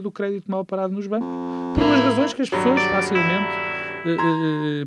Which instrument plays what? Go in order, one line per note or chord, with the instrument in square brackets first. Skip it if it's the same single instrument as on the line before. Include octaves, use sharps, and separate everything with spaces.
[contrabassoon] F2
[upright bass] A2 [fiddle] A#3 E4
[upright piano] D#1 G2 F#3
[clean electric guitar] D5
E4
[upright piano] A#5 C6 G#6